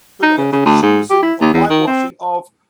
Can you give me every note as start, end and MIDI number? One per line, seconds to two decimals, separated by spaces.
0.23 0.37 63
0.38 0.48 49
0.52 0.61 49
0.65 0.79 38
0.82 1.00 44
1.10 1.20 67
1.22 1.33 64
1.40 1.51 39
1.54 1.64 40
1.70 1.83 51
1.87 2.04 60